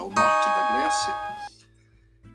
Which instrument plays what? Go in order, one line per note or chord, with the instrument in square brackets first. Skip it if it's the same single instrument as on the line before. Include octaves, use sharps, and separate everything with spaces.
[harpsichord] D#4 [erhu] G#5 [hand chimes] C#6